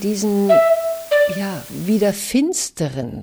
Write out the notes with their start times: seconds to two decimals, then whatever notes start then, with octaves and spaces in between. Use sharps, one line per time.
0.49 E5
1.11 D5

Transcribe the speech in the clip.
diesen ja, wieder finsteren,